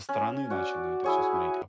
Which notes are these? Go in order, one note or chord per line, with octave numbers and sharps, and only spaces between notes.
C#4
F#4 D5
E4 G#4 C#5